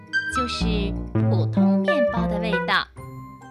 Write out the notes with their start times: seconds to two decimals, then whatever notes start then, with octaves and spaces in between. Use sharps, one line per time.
0.13 G6
0.36 E6
0.61 A#1
1.15 A2
1.57 G3
1.88 D5
2.17 F3
2.53 B4